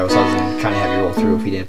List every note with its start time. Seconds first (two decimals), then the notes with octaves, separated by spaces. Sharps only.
0.09 B3 D#4 F#4 A4
0.69 F#4 B4 D#5
1.17 A3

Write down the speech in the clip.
I was, I was going to kind of have you roll through if you didn't,